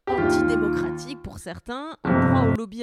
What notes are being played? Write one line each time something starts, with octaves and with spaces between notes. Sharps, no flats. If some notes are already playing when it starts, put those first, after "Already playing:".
G4
D#2 D#3 F4
G1 F2 C3